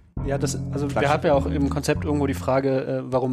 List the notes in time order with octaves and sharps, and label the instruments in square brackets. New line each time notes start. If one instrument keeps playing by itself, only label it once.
[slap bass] F1 F2 C#3
D#2 E3 C4 C#4
F2